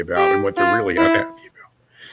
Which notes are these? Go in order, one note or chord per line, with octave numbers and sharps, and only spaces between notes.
G4
F4
E4